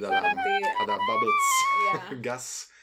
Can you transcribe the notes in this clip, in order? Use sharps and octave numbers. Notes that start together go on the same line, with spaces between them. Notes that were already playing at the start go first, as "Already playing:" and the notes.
G5
G#5
G5
F#5
G5
A5
B5
B5
B5
C6
C#6
D6
C#6
C6
C#6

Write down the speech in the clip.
dalam, Seperti ada bubbles, ya. gas